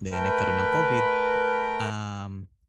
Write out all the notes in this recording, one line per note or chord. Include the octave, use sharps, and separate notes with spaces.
A3 A#4 B4 G5